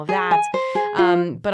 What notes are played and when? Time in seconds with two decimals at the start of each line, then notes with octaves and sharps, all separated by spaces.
0.09 G#4
0.31 G#5
0.54 C5
0.75 G#4
0.98 F4